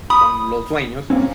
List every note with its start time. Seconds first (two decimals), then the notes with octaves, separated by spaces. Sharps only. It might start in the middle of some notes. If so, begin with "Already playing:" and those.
0.10 B5 D#6
1.10 A#3 C4 C#4